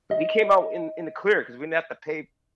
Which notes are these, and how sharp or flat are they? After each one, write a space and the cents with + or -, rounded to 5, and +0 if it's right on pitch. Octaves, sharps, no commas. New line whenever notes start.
D#5 +20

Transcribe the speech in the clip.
he came out in in the clear because we didn't have to pay